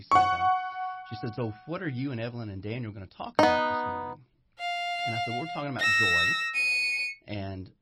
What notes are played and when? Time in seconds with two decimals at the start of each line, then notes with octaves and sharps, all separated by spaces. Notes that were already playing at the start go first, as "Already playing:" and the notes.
0.11 F#5 C#6
3.39 B3 D#4
4.59 F5
5.79 E6 A#6
6.55 C#7 D#7